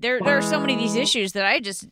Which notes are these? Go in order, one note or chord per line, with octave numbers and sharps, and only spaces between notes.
F#3
E3 G#3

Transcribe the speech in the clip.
there there are so many of these issues that I just